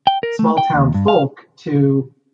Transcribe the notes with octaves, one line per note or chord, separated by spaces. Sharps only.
G5
A#4
A3
G5
D#2
G2
F5